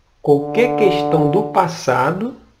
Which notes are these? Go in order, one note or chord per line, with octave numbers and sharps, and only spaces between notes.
D3